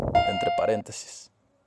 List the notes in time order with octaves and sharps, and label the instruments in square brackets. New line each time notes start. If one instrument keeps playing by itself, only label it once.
[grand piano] F5